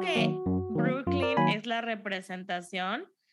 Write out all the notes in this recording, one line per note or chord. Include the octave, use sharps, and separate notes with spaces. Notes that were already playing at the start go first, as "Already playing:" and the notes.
Already playing: F#4
D#3 F#3 A#3
F#2
D#3 F#3 A#3
F#2 F4
A#4 D5
D#3 F#3 A#3 G#5 B5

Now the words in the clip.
que Brooklyn es la representación